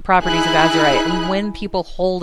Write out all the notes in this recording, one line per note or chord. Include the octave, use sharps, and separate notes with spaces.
D#4 E4 G#4 G#5 B5 F#6